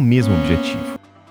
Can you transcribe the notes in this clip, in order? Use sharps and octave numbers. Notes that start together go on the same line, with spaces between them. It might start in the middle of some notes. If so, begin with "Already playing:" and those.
A#3 B3 C#4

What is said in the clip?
mesmo objetivo.